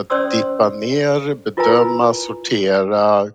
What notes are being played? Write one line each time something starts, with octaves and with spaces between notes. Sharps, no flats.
C#4 C5 D5 C6 D#6 E6
E4 F4 A#4 B4 G#5 A#5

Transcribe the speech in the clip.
att dippa ner, bedöma, sortera,